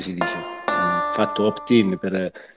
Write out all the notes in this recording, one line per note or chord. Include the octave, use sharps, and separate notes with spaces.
F4
D4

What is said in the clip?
si dice, fatto opt-in per...